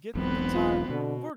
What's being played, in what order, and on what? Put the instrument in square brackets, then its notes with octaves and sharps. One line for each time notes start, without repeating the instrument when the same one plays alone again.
[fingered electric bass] E1 B1 [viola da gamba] B3 C4 B4
[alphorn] F4
[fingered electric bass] B2 [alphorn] D3